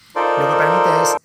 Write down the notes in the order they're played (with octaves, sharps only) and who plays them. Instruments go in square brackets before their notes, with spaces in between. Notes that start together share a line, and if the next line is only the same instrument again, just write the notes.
[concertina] D#4 F4 A4 A#4 C5 D5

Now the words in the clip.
lo que permite es